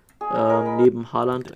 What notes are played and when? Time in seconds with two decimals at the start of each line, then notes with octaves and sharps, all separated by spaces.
0.21 G#4
0.35 D#4
0.49 A#4
0.66 B5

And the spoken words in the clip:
ähm, neben Haaland.